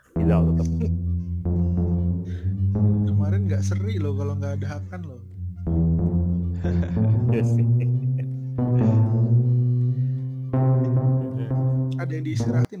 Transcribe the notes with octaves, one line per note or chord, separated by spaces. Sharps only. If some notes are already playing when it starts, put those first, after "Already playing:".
E2
F2
F2
F2
F#2
G2
G#2
G2
F#2
F2
E2
F2
F2
A2
B2
A#2
B2
C3
B2
A2
A#2
B2
C3
C3
B2
C3
C3
A2
A#2
B2